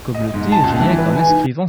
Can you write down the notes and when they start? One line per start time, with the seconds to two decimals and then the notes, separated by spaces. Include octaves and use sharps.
0.14 D#5
0.34 G#2
0.52 A5
0.64 C#2
0.80 E3
0.98 B4
1.15 G#5
1.28 D#4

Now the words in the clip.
communauté rien qu'en inscrivant